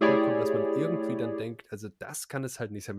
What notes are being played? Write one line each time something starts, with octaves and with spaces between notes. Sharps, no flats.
A3 E4 G4 G#4 C#5 D5